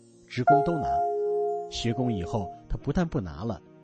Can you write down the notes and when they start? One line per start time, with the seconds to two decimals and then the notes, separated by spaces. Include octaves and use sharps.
0.47 G#4 F5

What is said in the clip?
职工都拿。学工以后，他不但不拿了，